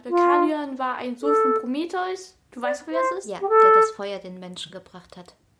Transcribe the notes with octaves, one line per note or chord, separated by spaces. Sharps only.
F4
A4
D5
C5
G4
A4